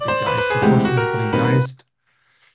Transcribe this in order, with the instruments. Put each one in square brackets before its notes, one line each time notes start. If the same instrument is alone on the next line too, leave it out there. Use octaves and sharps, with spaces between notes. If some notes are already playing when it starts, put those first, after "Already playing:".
Already playing: [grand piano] D5
C5
B4
B4
G#4
[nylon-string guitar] D2 C3 E3 G#3 B3 [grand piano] G4
[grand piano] F#4
A#4
[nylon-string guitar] C3 D#3 G3 A#3 D#4 [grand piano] B4
[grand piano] B4